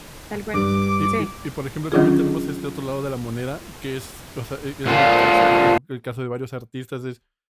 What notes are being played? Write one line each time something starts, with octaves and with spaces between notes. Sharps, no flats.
G2 D6
D#3 F#3 C#4 D4 F4 G#4
A#2 D3 F4